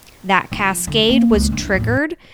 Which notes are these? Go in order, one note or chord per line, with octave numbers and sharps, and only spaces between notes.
F3 F4
D3
A#3
C#2
D4 E4
E2 A2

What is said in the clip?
That cascade was triggered